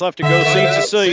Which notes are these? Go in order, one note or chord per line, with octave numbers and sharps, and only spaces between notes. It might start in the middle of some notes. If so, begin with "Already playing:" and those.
D3 E5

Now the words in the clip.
left to go. St. Timeout, Cecilia